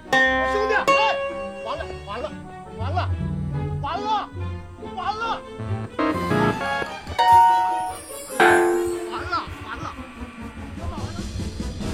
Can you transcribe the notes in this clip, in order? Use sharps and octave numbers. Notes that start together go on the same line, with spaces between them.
C4
C#5
F#2
B1 F2 D3 F#3
F#1 D3
C#4
A2
C#4 D#4 E4 A#4 C5
F2 C5
A#2 D3 F3 G#3 E4 G#4
C#5 F5 G#5
F#5 A#5
F4 A4 F#5 G5